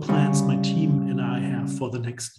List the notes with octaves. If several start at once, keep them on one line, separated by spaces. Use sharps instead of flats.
C#3 G3 C#4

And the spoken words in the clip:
plans my team and I have for the next